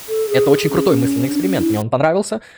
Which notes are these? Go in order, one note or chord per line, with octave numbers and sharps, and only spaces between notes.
A4
G#4
G#4
C#4
C#4
D4
C#4
E4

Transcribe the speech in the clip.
Это очень крутой мысленный эксперимент, мне он понравился.